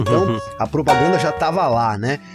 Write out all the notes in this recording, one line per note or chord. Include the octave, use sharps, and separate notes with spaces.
C#5
A#4 C#5 F#5